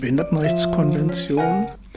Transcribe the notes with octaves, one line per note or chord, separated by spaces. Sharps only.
D5
F3 E5
C#4
C#3 A#4 F#5 G#5